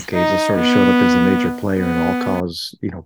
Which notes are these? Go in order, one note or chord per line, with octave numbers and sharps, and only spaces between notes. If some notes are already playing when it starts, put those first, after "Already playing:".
D#4
B3
B3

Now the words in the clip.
decades has sort of showed up as the major player in all cause, you know,